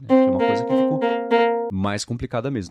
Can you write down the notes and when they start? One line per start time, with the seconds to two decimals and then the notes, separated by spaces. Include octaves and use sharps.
0.09 C4
0.40 A#3
0.70 C4
1.01 A#3
1.31 A#3